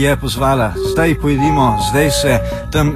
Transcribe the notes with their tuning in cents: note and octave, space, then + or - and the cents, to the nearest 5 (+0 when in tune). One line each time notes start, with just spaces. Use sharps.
G4 -30
G#5 +30
C#5 +45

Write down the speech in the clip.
je pozvala, zdaj pojedimo, zdaj se tam